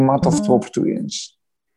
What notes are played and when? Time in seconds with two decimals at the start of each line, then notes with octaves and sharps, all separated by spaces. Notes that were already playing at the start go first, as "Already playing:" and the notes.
0.22 F3
0.28 E3
0.33 D4
0.38 G#3